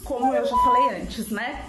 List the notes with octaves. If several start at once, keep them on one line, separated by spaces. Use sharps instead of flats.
G5
D5
C#5
B5